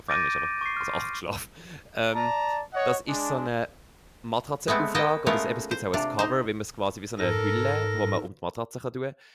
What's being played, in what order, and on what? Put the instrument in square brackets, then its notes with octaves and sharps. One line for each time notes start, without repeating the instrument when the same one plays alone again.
[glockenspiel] D6 G6 A6 A#6 D7 D#7
C#6 C7
C6 F6
[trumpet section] D5 A5 A#5
C#5 D#5 F#5
G#3 D4
[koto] G#3 A3 B3 C4
A#3 B3 D#5 G5 A5
G#3 A3 B3 C#4 F4 A#4
C5
C3 D4 F4
D#4 C5
[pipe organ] G#2 A#6 [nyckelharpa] A4 A#4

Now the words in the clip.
auf Englisch, aber, also 8 Schlaf. Ähm, das ist so eine Matratzenauflage, oder eben, es gibt auch ein Cover, wie man es quasi wie so eine Hülle, wo man um die Matratze kann tun kann,